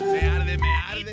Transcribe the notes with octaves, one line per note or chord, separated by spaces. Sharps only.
G4
D2
B5